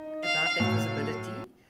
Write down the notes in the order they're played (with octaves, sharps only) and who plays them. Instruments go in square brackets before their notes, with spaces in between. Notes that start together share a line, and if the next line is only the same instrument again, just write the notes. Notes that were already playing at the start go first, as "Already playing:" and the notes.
Already playing: [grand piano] D#4
[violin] F5
[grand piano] A2 F#3 A3